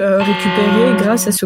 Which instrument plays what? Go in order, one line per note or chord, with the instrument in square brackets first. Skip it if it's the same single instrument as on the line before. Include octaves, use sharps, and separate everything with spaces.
[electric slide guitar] F#3 A5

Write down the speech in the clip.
récupérer grâce à ce